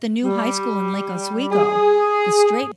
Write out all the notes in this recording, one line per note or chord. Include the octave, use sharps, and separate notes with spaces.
G3
G#4